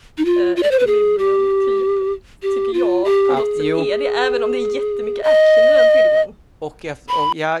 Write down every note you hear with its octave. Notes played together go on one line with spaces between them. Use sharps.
D#4
F4
F4
D5
C5
B4
G#4
G4
G4
F4
G4
G#4
D#5
B5